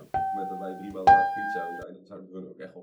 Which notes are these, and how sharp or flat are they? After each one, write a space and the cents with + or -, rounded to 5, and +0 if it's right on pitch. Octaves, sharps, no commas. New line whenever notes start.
G5 -30
G5 +25